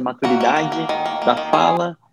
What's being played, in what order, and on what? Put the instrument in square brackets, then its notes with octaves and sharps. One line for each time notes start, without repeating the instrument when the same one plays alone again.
[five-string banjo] A#3 F#4
A#3
A#3
A#3
D#3
A#3
A#3
D#3
D#3 G#4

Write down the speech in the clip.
maturidade da fala